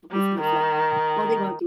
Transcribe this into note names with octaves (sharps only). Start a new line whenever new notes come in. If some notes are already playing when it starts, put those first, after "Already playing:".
G3
D#3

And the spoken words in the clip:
for Christmas. Like, what are they gonna do